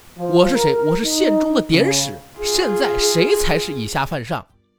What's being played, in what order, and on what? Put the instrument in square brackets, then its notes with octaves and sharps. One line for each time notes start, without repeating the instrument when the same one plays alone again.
[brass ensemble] F3
A#4
D#4
C#3
[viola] F4 G#4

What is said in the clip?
我是谁？我是县中的典史。现在谁才是以下犯上？”